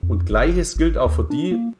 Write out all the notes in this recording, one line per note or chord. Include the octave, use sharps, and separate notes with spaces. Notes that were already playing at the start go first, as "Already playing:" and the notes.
F2
F#1
G#1
D#2
D4
A#3